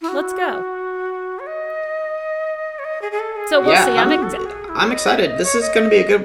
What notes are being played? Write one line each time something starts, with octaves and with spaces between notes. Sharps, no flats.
E4
F#4
C#5
D#5
C#5
D#5
G#4
G#4
A4
G#4
F#4
A4
F#4
G#4
E4
C#5
D#5
E5
D#5
C#5
D#5